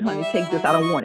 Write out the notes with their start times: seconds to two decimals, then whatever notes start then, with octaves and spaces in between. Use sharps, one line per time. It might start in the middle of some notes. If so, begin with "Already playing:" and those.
0.05 G3
0.21 E5
0.33 E4
0.49 F#3
0.65 D#5
0.82 C#6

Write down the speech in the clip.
honey, take this. I don't want